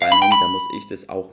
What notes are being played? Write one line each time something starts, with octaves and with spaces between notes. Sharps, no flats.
F5
B5
G5
B5